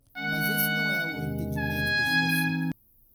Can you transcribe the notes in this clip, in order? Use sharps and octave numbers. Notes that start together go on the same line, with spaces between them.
D#3 G#3 C#4 F#5
E2 C3 D#3 G#3 C#4
G#5
E3 C4 D#4